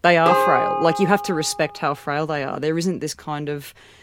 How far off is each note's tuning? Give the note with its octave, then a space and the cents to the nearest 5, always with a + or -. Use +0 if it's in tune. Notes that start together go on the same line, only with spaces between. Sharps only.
G#4 -25 C5 +20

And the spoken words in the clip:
They are frail. Like you have to respect how frail they are. There isn't this kind of,